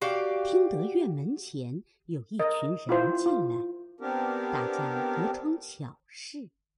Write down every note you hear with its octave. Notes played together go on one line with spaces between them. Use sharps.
F#4 G4 D5 F5
A#4 D#5
E4 F4 C5
F4
B3 C4 D4 G4 A#4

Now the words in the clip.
听得院门前有一群人进来，大家隔窗巧视，